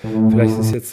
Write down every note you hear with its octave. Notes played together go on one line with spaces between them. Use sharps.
A2
A2